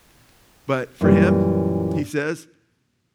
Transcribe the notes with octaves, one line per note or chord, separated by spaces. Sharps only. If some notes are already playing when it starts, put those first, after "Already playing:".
F#2 A#2 E3 G3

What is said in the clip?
But for him, he says